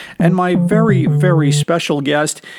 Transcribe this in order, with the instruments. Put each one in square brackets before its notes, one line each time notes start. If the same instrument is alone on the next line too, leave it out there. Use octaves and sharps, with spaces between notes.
[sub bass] E3
F3
E3
C3
D3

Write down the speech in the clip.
and my very, very special guest